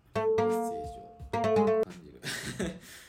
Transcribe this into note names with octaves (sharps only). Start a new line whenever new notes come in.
A3
A#3
A#3
A3
G#3
A3